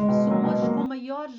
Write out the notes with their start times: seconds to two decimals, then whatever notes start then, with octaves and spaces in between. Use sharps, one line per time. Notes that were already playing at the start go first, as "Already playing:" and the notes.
Already playing: G#3
0.09 B2
0.27 F#3 A#3
0.44 B2
0.62 F#3 A#3